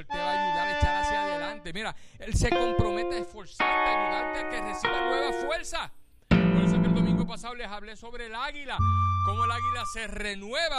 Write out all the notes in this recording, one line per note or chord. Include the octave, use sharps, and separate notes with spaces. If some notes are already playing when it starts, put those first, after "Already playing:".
D4 A5
F4 C5
D#4 F#4 A4 C#5 G#5
F4 F#4 A#4
A1 F3 G3
F#2 A3 D6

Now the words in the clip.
Él te va a ayudar a echar hacia adelante. Mira, Él se compromete a esforzarte, a ayudarte a que reciba nueva fuerza. Por eso que el domingo pasado les hablé sobre el águila, cómo el águila se renueva